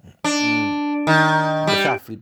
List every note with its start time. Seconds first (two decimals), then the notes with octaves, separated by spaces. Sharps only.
0.24 D4
1.07 D#3
1.67 G3